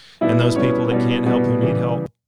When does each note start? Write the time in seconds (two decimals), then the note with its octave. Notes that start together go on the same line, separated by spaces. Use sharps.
0.21 B2 G3 B3 E4 E5
0.56 B2 G3 B3 C#4 C#5
0.91 B2 G3 B3
1.26 B2 G3 B3
1.61 C#3 E3 G3